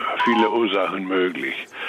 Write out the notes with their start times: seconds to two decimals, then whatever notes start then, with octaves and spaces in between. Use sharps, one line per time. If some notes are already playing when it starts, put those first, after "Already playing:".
0.20 B5
0.26 C6
0.32 G#5
0.39 A#5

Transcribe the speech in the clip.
viele Ursachen möglich.